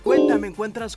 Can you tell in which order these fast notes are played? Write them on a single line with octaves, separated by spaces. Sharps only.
G#4 F#4 C5 D#4 D4